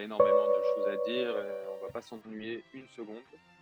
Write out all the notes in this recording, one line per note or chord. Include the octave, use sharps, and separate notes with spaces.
B4 C#5 D5 C#6